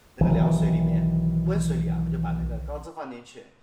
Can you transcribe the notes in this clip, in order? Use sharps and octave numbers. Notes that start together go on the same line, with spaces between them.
B1 D#3 E3